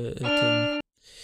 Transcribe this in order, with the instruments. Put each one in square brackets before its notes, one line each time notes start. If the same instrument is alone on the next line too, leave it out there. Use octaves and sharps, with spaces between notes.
[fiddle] D4 F6